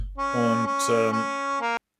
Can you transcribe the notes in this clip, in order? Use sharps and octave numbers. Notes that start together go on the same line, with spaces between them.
C#4
C#4
C#4
A#3